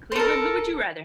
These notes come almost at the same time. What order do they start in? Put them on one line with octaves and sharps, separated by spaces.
C5 A4 A#4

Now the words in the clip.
Cleveland. Who would you rather